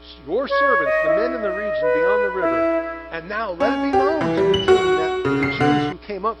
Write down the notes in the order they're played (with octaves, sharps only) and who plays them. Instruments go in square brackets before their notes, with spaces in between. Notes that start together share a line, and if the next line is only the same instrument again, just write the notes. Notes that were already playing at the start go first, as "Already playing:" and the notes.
[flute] C#5
D#5
E4
D#5
B4
E4
[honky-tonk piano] C#4
G4
E3
G3
F#7
F#4
C#3
C7
D3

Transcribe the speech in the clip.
your servants, the men in the region beyond the river. And now let it be known to the king that the Jews who came up